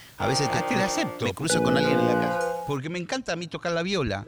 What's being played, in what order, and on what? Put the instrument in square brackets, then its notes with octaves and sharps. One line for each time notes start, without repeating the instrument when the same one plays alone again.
[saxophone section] D#3 F3 D4 [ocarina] G5
[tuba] A#1 [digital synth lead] B4 [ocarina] G#5
[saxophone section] F3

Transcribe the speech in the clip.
a veces Ah, te la acepto. me cruzo con alguien en la calle. Porque me encanta a mí tocar la viola.